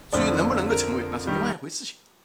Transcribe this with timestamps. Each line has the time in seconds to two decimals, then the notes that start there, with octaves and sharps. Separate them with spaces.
0.13 F2 D3 F3 D5
0.70 A#4
1.27 D#3 G3